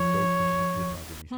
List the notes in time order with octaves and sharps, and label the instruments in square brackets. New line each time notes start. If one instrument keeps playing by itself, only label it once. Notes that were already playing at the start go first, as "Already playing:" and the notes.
Already playing: [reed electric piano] F3 [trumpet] C#5